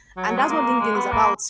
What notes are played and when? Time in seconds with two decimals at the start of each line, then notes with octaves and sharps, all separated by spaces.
0.17 F#3
0.27 F#3
0.37 G#3
0.49 A#3
0.80 G#3
0.95 B3
1.12 A#3